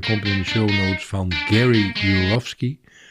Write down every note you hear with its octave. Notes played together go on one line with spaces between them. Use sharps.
A#3
C4
D4
D#4
D4
A#3
A#3
G#3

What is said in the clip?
komt in de show notes van Gary Jurovsky.